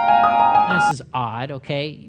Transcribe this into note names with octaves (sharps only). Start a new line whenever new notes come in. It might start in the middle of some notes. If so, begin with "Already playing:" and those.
Already playing: F5 G5 A#5
G#5
D#6
A#5
G#5
F6